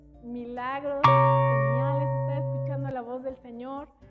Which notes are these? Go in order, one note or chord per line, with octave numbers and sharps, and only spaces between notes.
C3 C#5 A#5 C#6 D6